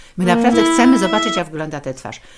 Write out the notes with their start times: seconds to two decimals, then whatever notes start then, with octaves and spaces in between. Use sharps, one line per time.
0.22 A#3
0.53 E4
1.02 E5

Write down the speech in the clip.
My naprawdę chcemy zobaczyć, jak wygląda ta twarz.